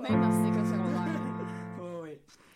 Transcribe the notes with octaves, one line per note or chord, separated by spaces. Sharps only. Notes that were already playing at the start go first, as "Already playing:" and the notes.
A2 F3